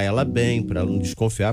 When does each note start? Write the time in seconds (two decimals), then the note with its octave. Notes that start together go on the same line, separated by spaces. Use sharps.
0.16 F2 D#3 F#3 B3 F#4
0.44 G#2 D#3 F#3
0.73 F#2 F3 B3 D#4